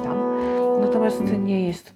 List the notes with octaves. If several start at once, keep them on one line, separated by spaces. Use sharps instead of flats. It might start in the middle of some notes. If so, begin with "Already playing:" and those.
Already playing: E2 B2 F#3 A3 B3
G3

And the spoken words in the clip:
tam. Natomiast nie jest